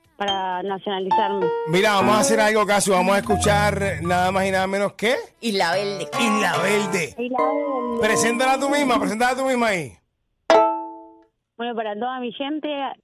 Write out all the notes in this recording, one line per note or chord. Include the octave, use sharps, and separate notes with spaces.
G7
A5
A#4
B2
C#4
A#3
F2
D#3
A2
D6
D3
A#3 C4 C#4
D3 G3 E4
D4 A#4 D#5 B5 C6
E4 A4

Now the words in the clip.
para nacionalizarme. Mira, vamos a hacer algo, caso. Vamos a escuchar nada más y nada menos que Isla Verde. Isla Verde. Y la del- Preséntala tú misma, preséntala tú misma ahí. Bueno, para toda mi gente,